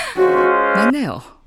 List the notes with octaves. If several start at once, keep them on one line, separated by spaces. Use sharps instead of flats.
G#3 C#4 F4 F#4 C5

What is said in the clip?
맞네요